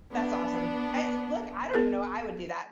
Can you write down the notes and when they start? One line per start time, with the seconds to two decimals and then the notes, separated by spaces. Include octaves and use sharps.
0.12 B3 D4
1.74 B3 G#4 A#4